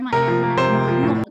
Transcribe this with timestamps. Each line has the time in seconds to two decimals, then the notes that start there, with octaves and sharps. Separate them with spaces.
0.13 C3 A#4
0.28 F3
0.43 A#3
0.57 C3 C5
0.73 C3
0.88 F3
1.03 A2